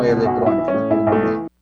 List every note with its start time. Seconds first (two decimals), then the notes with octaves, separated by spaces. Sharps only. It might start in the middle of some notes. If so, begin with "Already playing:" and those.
Already playing: C#2
0.08 B2
0.25 B1 F#4
0.41 B1 E4
0.58 E3
0.68 C#4
0.74 A2
0.90 B1 E4
1.07 B1
1.12 A3
1.23 E3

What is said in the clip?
a eletrônica naquele momento.